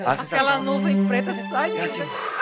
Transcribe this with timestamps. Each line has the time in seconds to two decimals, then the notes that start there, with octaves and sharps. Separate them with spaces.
0.25 C6
0.57 G3
1.16 A5
1.48 A4
1.86 B5